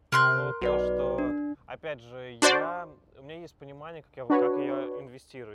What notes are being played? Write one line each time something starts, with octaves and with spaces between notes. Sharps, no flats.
C3 A#4 C6 F#6
B1 F#4 B4 D5
D4
D4 F#4 C5 D5
D4 F#4 B4 C#5